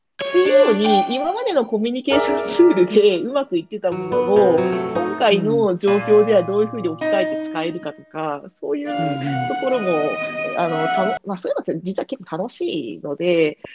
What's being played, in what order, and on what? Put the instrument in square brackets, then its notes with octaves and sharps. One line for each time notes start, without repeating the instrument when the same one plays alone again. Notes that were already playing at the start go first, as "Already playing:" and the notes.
[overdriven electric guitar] C#5
D4
G5
[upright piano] G#4 A#4 D5 E5
[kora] F#3
B3
C3
F#3
A3
D#4
[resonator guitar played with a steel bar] A#2
D#4
[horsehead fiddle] F5
F#5
D#5
E5 F#5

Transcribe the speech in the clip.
っていうように、今までのコミュニケーションツールでうまくいってたものを、今回の状況ではどういうふうに置き換えて使えるかとか、うん、そういうところも、うんうん、あのたのまあ、そういうのって実は結構楽しいので、